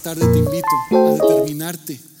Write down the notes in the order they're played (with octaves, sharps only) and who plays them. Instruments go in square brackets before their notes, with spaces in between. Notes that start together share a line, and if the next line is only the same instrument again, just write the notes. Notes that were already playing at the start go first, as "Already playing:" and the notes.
[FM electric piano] F2 A#2 F3 A#4
C#5
A5 C6
A3 F#4 A4 C5 G5
E4 G#4 C#5 D#5